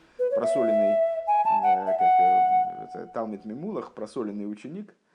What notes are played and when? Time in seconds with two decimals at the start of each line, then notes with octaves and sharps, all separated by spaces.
0.19 B4
0.31 C#5
0.42 E5
1.27 G#5
1.45 A5
1.62 F#5
1.87 E5
1.99 F#5